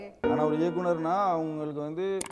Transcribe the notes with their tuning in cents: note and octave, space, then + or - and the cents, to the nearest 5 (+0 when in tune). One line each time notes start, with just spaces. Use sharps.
B3 +0 D4 +0 A#4 +0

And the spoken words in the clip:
ஆனால் ஒரு இயக்குனர்னா அவங்களுக்கு வந்து